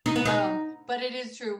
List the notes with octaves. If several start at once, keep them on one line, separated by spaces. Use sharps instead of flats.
D#4
B3
D#4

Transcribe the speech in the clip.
Um, but it is true.